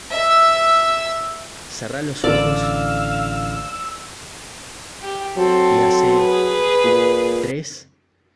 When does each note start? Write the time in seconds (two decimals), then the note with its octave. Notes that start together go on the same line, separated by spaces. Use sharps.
0.11 E5 E6
2.24 A1 D3 D5 F5 E6
5.02 G4
5.37 F#3 C4 A4
6.16 G#4 B4
6.84 A#2